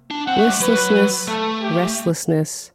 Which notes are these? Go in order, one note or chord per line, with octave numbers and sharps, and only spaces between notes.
D4
C4 F#5
A3
G3
F#3 B4
A3 A4
G4